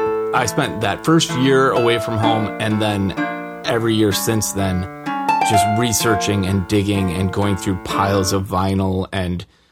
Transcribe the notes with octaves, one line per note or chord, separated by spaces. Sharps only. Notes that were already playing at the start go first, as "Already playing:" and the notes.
Already playing: A2 A4
E3 A3
A2
E3 A3
A2 E5
F3 A#3 D4
A2
F3 A#3 D4
D3
G3 C#4
D3
G3 C#4
A5
G5
A2 F5
F3 A#3
A2
F3 A#3
A2
F3 A3 D4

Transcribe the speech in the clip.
I spent that first year away from home, and then every year since then, just researching and digging and going through piles of vinyl and